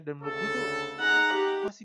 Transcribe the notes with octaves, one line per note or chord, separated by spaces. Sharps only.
D2 C#3 A4
D#4 G#4 F#5 A#5
G4